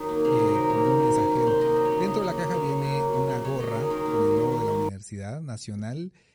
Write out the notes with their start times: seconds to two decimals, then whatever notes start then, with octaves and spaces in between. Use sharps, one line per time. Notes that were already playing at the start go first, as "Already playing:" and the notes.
Already playing: D#3 F#3 D#4
0.09 A#3
0.25 C3 G#4
0.39 F#3
0.47 A#4
0.54 D#3
0.70 A#3 C#5
0.85 C3 A#4
1.00 F#3
1.15 D#3 C#4
1.32 A#3
1.46 C3 C5
1.61 A#3 D#5
1.76 F#3
1.85 C#5
1.92 C#3
2.07 C#3 D#5
2.22 A#3
2.37 F#3
2.53 C#3 C#5
2.69 C#3
2.84 A#3
3.00 F#3
3.14 C#3
3.30 C#3
3.45 A#3 C#5
3.60 F#3 D#5
3.75 D#3 G#4
3.90 D#3 A#4
4.06 A#3
4.21 F#3
4.36 D#3
4.52 D#3
4.68 A#3